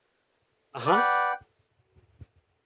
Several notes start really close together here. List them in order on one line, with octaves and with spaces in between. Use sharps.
D5 B4 F#5 G5